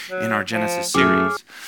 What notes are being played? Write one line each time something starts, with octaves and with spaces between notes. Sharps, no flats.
F#3
F3
F#2 A3 G#4 C#5 D6 F6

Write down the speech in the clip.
in our Genesis series.